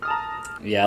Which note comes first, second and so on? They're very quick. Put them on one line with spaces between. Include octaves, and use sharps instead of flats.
F6 D#6 A5 A#5